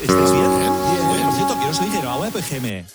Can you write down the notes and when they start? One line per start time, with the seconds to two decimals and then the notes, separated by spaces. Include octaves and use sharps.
0.09 F#2 C#4